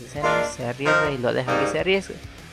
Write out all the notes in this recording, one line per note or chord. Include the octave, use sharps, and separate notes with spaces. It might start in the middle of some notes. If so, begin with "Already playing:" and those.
A#2 G#3 D4 F4
F3 C4 D#4 A#4
G#2 G3 A#3 D#4